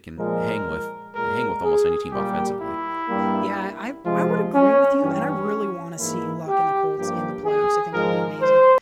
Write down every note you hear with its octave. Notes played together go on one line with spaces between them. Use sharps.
A#2 F3 G#3 A#4
A#2 G#3 A#4
G#4
A#2 G3 A#3 G4
E4
G2 G3 A#3
C3 F3 G#3 F4
C#4
G2 E3 G3 C#4
G#2 E3 A#3 E4
G4
G2 F3 A#3 G4
G#4
G#2 F3 G#3 A#4
C5